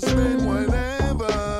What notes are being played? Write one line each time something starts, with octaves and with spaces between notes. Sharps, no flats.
C4
C4
B3